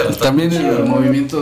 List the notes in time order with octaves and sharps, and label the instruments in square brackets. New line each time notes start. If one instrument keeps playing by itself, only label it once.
[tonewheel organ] E3
F4
C#4